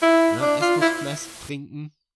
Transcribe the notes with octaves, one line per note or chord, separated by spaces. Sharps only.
E4
D4
F4
E4